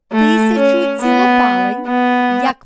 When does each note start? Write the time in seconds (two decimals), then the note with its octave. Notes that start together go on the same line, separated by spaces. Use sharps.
0.12 A3
0.56 C#4
1.00 B3
1.87 B3